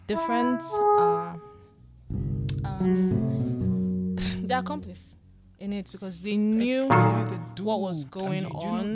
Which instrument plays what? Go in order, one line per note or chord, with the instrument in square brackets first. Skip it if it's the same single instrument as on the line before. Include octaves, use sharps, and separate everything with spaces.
[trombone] E4
G#4
[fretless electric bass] G1 C2
F#3
A2 C3
B2
F#2
[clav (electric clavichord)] A#2 D#3 F#3 F4 A4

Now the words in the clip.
The friends are um they're accomplice in it because they knew Yeah, they do. what was And going do, do You on.